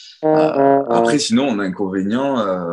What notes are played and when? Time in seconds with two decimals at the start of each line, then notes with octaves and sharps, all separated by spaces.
0.23 D#3
0.55 C#3
0.88 A#2